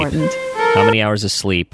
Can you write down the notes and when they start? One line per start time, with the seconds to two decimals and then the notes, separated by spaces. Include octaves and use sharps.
0.20 C5
0.55 A4 A#4